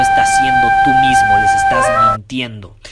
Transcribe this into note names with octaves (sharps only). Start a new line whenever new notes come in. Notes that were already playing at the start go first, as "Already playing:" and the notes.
Already playing: G5
C5
D#5
E5